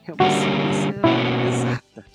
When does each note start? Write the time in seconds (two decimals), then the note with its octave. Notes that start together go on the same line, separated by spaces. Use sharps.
0.20 D3 G3 A#3 C#4 F#4
1.04 B2 A#3 C#4 E4 F#4